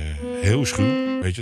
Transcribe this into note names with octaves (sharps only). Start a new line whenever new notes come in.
B3
C4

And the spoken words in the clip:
heel schuw, weet je.